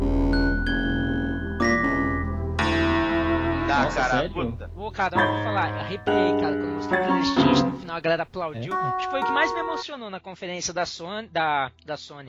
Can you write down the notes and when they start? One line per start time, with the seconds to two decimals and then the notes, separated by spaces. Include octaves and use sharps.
0.01 C#2
0.33 F#6
0.66 F#1 G#6 G7
1.60 A#2 D6 A#6 B6
1.83 C#2
2.59 D2 E4
5.15 G#2 C#5 B5 G6 A6 G7
6.07 G2 G#3 F#5 F#6 F7
6.91 F#3 C#5 F#5 A6
7.08 C#4 A#5 C#6
7.36 D2 G2 C#3 F#3 B3 C4
8.71 F#4
9.22 A#4